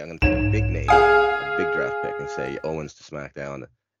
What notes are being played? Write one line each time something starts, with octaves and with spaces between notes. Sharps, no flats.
B1 G#2 C#5 E7
G#4 F5 G#5 D#6 C7